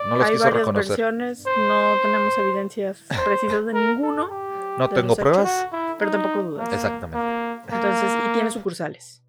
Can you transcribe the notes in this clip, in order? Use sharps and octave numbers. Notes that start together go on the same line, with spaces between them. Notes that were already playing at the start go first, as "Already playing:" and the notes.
Already playing: D5
C5
C5
A#4
A4
G4
F#4
E4
D#4
A#3
A#3
A#3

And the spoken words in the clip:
No los Hay quiso varias reconocer. versiones, no tenemos evidencias precisas de ninguno, No de tengo los pruebas. pero tampoco dudas. Exactamente. Entonces, y tiene sucursales.